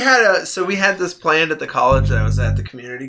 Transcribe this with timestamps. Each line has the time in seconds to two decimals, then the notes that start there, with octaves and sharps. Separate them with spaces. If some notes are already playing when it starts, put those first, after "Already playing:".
1.92 G1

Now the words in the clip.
had a so we had this planned at the college that I was at the community